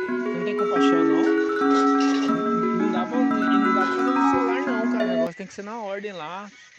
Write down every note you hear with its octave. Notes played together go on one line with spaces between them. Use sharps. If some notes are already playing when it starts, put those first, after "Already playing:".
Already playing: F#4 F#6
B3
G#4
G#4
G#4 E6
C#4
E4
G#4
G#4 F#6
F#6
G#4
E6
F#6
C#4 E6
C#4
C#4
G#4
A#3 E6
A#3
F#4
D#4
A#3
C#4
A#3 E6
F#6
C#4
E6
F#4 F#6
F#4 F#6
C#4 E6
D#6
C#4 A#5
G#5
F#4
F#4
B3
B3
G#4 E5